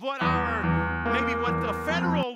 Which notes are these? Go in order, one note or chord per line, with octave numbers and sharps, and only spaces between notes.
E2
E2
A#3
E2
F2